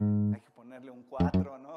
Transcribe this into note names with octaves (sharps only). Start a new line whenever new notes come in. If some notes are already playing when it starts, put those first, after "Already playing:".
Already playing: G#2
F2
F#2